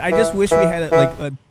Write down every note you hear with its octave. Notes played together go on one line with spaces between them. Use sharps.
E3
E3
E3